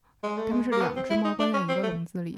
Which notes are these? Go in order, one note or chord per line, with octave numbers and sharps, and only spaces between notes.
G#3
A3
G#3
A#3
B3
C4
E4
D#4
D4
C#4
C4
A3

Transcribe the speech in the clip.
他们是两只猫关在一个笼子里。